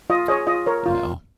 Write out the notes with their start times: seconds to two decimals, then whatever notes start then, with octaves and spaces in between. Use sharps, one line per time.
0.10 F4 D#5
0.28 G#4 C#5 D#5
0.47 F4 D#5
0.66 A#4 C#5
0.86 F4